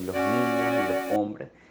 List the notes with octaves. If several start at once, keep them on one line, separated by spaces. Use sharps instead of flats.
C#4 F#4 D5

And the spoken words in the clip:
los niños y los hombres